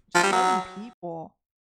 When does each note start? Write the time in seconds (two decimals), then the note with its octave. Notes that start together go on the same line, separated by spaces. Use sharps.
0.15 F3
0.24 G3
0.32 F#3